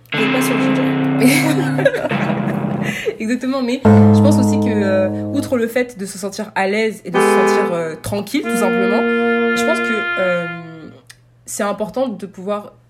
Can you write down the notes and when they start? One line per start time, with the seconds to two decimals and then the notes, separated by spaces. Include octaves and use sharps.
0.14 D3 C4
2.11 C#2 G2
3.85 G#2 A4 F5
7.15 G#3 B3 G4 A4
8.45 A#3 F4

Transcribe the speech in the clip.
Vous n'êtes pas sur Ginger. Exactement, mais je pense aussi que, euh, outre le fait de se sentir à l'aise et de se sentir euh, tranquille, tout simplement, je pense que euh, c'est important de pouvoir